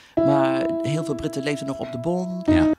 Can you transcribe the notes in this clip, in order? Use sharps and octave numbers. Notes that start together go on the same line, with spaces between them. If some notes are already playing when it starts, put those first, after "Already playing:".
E4
D#4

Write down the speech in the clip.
maar heel veel Britten leefden nog op de Bon. Ja.